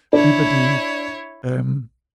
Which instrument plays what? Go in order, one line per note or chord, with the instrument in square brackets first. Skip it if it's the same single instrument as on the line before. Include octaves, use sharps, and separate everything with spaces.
[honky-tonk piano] D4 [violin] E4 C#5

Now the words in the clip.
über die, ähm,